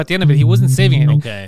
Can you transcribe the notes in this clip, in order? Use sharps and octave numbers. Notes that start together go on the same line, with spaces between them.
D3
A#2
C3
C3
D3